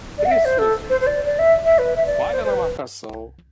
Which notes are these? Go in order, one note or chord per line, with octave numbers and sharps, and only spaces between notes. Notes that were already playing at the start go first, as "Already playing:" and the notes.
D5
F#5
E5
C5
A4
C5
C5
D5
D5
E5
E5
B4
E5
D5
C5
C5
B4